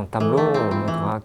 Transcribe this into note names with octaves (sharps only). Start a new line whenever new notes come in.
E3 A4
A3 G#4
D#4
C4 E4
C4 F4
E3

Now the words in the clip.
un tableau, on montrera